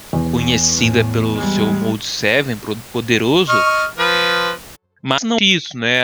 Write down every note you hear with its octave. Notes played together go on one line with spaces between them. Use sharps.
E2
A2
G3 G#3
D#5 C#6 F6
F3 B4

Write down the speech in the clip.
conhecida pelo seu Mode 7, poderoso, mas não isso, né?